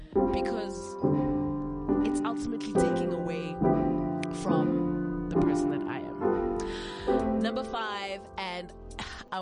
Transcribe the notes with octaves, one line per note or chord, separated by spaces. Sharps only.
G3 C4 F4
D3 G3 C4
G3 B3 D4
F3 C4 G4 B4
D3 F3 B3 E4 G4
D3 F3 B3
E3 G3 D4 F4
G3 B3 F4 A4
A3 C4 G4 B4